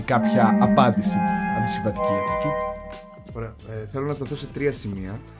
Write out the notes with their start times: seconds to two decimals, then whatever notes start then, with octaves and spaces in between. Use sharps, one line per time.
0.13 A3 D#4 G4 C5 D#5
0.24 G#3
0.35 G3
0.46 G#3
0.94 F#3
1.04 F3 G4 C5 F5 G#5
1.96 B4 D#5 G5 C6